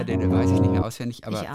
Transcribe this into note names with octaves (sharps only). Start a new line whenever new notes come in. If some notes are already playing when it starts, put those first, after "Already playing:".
F#2
F#2
G#2